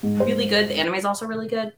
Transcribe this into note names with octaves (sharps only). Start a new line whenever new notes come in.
G#2
C5